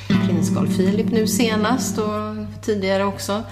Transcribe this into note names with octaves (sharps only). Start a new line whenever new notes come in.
A2 F#3 G3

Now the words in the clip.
prins Carl Philip nu senast och tidigare också.